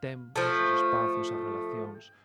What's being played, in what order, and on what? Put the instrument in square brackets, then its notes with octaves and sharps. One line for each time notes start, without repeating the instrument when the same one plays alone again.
[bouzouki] F3 A3